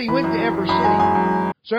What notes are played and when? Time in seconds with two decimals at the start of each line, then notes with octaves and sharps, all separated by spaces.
0.08 E3 B5
0.24 F#2
0.38 F#2
0.54 F#2
0.69 F#2 B5
0.84 G#3 G#5
0.99 F#2 G#5
1.15 F#2